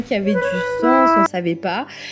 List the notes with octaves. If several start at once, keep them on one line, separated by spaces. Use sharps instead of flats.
C#5
B4
C#5
B4
E4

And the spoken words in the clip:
qui avait du sens, on savait pas.